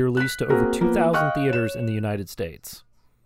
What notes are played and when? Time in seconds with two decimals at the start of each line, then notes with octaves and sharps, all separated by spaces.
0.17 F#6 B6
0.50 A#3 C4 F#4 G#4 A#4
0.80 F3 A#3 B3
1.13 D#5 F5 G5 C#6 F6 F#6
1.49 C#5 E7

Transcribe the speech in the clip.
released to over 2,000 theaters in the United States.